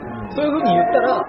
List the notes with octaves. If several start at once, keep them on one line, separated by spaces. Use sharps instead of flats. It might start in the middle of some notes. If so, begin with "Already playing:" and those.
A#5
D4 G4 F5 F#5
E5
F#4
D4 G4 G5 A5 C6